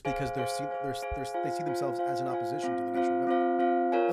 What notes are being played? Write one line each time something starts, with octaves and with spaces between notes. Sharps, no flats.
G#4 C5 F5 G#5
G#4 C5 F5 G#5
G#4 C5 F5 G#5
G#4 C5 F5 G#5
F4 C5 F5 G#5
F4 C5 F5 G#5
F4 C5 F5 G#5
F4 C5 F5 G#5
C4 F4 C5 F5
C4 F4 C5 F5
C4 F4 C5 F5
C4 F4 C5 F5
F4 A#4 C#5 F5 G#5